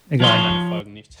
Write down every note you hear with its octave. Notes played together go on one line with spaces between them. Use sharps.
F3 C#5 C6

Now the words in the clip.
Egal. Ich kenne deine Folgen nicht.